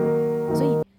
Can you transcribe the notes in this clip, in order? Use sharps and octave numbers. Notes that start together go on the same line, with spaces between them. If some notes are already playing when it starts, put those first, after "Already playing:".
Already playing: D#3 F#3 A#3 D#4 A#4
D#3 F#3 A#3 D#4 A#4